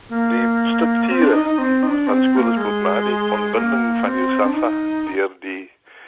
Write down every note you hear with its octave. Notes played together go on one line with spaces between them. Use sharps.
A#3
C4
D4
D#4
D#4
C4
D#4
D4
C4
C4
A#3
G#3
A#3
C4
D4
D#4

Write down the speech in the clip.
die strukture van skoolsport na die ontbinding van USAFA deur die